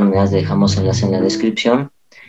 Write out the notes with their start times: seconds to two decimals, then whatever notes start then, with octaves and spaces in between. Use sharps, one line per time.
0.14 G2
0.31 D#3
0.49 D#3
0.67 G2
0.86 B2
1.03 G#3
1.20 E4